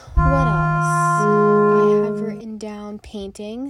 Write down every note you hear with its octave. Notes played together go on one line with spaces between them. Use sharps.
D#3 F4
G#3